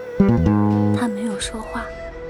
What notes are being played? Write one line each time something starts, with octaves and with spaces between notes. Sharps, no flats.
G3
A#2
E2
G#2